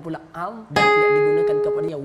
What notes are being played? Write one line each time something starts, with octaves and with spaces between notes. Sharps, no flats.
G#4